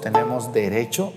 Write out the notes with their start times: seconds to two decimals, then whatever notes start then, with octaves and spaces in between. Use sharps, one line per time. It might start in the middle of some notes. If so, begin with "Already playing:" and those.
0.15 A4